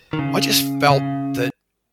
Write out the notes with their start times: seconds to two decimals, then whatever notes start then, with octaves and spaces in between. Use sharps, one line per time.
0.13 D#3
0.19 C#3
0.90 C#3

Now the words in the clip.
I just felt that